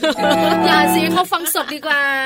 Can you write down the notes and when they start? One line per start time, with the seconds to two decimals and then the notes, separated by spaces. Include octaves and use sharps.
0.15 A2 F#3 A3 C4 E4 E5 G#5
0.57 F#5 A5